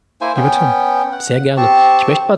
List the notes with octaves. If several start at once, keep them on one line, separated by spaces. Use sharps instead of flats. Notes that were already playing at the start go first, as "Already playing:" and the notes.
A#3 E4 C5 G#5
B3 C#4 G5
F#5
C4 G4 A5 C#6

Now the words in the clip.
lieber Tim. Sehr gerne. Ich möchte mal